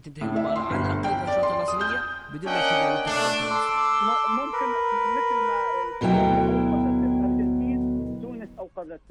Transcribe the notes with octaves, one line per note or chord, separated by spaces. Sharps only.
A2
E5
C6
G1
G5
D5
C6
D#6
G6
A#3 C#4 D4 D#5 F#5 G5
A3 D4
A4 C6 D6 E6
A#4 B4
D2 B2 F#3 E4 G5